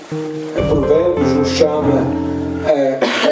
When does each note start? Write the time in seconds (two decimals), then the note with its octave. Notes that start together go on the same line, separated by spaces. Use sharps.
0.12 D#3
0.58 G1 C2 F#2 D5
0.83 A4 C5 C6
1.17 F2 C3 C4 A4
1.82 F2 A2 C3 C#4 D#4 A4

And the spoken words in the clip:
A Provérbios nos chama a,